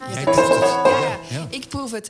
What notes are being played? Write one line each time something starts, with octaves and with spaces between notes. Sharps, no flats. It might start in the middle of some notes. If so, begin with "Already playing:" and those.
Already playing: C4
E3 C#5
C5
C5
B3 C#5
C5